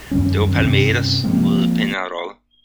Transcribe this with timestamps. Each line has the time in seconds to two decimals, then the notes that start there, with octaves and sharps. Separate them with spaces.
0.11 F#2 D#3 G3 C#4
0.56 G2 C3 C4 C#4
1.24 F3 G#3 A#3 C4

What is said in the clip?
Det var Palmeiras mod Penarol,